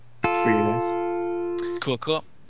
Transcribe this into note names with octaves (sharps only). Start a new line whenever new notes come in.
F4 A4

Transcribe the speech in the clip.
for you guys. Cool, cool.